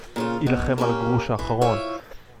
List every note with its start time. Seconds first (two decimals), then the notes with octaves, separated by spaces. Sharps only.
0.16 A#2 C#3 F4
0.46 B2
0.78 A#3 C#4 G4
1.39 E3
1.61 E4 F4 C5 C#5 E5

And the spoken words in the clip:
יילחם על הגרוש האחרון.